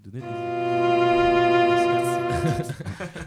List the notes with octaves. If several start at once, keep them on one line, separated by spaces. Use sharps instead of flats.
B2 F4